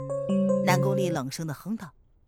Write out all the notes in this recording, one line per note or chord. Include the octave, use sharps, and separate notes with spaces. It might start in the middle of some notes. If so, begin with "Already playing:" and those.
Already playing: C#3 C5
C#5
G3 C#5
C5
C#3 C5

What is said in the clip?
南宫丽冷声的哼道